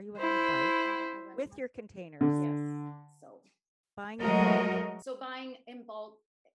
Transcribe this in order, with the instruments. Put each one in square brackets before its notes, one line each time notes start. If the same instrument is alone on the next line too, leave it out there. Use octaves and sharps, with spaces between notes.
[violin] E4 C5
[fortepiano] D3
[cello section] F#3 G#3 A3 F#4 A#4 D#5